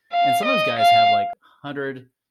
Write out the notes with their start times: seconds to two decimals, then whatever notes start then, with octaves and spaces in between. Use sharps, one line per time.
0.12 F5
0.45 D#5
0.79 F5